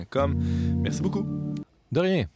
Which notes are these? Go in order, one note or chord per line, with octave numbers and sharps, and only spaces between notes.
F2 C#3 F3 A#3
D3 F#3 A3 D4